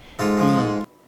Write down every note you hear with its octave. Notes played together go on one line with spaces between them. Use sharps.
G#2 F4 A4
F3 G#3
G#2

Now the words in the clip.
你